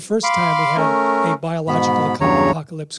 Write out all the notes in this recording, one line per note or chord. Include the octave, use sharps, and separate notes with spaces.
F5 B5 C6 D6
A3 C#4 A#4
G#2 B2 B3 B5
E2 G2 C#3 F#3 C#5 A#5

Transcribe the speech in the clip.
first time we had a biological apocalypse